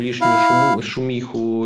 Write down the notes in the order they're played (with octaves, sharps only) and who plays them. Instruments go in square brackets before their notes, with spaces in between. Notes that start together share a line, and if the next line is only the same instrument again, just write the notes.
[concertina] E4 F5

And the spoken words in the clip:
лишнюю шуму, шумиху,